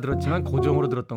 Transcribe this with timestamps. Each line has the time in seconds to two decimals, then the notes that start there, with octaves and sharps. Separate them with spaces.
0.11 F2 C#3 F3 F4
0.58 F#4
0.65 F4
0.72 F#4